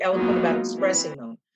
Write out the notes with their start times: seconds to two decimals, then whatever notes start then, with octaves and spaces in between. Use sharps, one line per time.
0.12 F#3 G#3 A#3 B3 D#4 F4
0.75 E3 C4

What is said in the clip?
eloquent about expressing them.